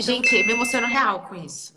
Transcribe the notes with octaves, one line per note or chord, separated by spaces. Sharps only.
C7 E7